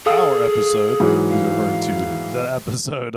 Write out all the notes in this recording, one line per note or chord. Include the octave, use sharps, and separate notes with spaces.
G#4 A4 F5 D#6
G#2 E3 F#3
F5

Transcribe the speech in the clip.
our episode. He's referring to the episode